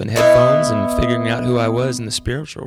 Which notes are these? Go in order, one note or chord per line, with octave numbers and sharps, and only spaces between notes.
B2 B3 E4